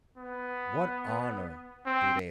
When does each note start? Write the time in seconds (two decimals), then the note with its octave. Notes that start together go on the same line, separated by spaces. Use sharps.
0.18 B3
1.86 C4